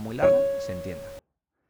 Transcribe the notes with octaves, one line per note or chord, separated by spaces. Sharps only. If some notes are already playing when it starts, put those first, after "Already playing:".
C#5